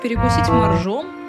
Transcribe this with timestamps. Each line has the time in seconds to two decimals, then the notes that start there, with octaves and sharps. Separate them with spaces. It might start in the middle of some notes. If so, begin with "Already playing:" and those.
0.16 G#1 F2 A#3
0.48 E3 A3